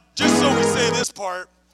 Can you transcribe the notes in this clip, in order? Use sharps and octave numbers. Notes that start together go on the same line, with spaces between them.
G2 E3 G#3 B3 G#4
A#4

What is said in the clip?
just so we say this part,